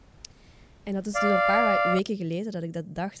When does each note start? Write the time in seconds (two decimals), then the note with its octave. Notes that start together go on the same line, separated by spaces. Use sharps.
1.15 D5 F5